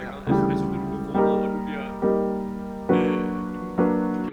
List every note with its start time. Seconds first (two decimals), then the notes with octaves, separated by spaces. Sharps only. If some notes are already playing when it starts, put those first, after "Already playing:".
Already playing: G3
0.27 D2 C#3 E3 G3
1.15 G3 A#3 D#4 G4 A#4
2.02 G3 A#3 D#4 G4 A#4
2.89 F#3 A#3 D4 F#4 B4
3.78 F#3 A#3 D4 F#4 B4